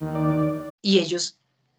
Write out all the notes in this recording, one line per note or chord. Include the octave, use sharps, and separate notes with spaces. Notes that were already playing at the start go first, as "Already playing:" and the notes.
Already playing: D#2 D#3
D5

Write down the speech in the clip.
Y ellos,